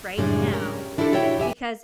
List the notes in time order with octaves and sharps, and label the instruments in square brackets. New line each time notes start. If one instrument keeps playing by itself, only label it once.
[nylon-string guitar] F#2 A2 C#3 G3 G#3 D4
C#4 G4 A#4
D4 E4 F4 G4 A4
A#2 E4 F#4 C#5 E5 G5
F2 G4 E5 G#5